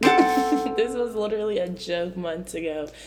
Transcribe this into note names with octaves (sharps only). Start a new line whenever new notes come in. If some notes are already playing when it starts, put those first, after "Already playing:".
C4 A4 F#5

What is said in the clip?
this was literally a joke months ago.